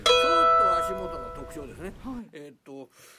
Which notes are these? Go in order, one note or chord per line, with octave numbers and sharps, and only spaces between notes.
B4 E5